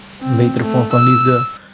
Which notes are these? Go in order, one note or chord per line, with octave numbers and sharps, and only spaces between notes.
C4
A3
E6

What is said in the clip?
een betere vorm van liefde.